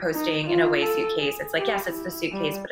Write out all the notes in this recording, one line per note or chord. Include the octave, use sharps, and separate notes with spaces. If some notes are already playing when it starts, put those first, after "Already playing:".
D#4
F4
A4
G#4
G4
E4
G3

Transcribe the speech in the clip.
posting in away suitcase, it's like, yes, it's the suitcase, but